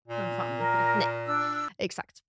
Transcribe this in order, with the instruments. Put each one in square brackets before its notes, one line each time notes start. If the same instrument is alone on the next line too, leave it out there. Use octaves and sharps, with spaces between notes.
[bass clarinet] A#2
[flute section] A#4
D4 E6